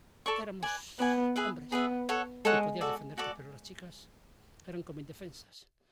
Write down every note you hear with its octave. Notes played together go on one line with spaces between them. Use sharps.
A4 D5 A5 C#6
B4 D5 G#5
B3 B4 D5 G#5
G#4 B4 E5
B3 G#4 B4 E5
A4 C#5 F#5
G#3 A4 C#5 F#5
F#4 A4 D5
F#4 A4 D5